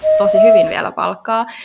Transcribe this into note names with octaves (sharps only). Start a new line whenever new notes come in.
D#5
E5